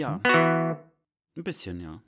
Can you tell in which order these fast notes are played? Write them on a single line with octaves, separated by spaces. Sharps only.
B3 F#4 E3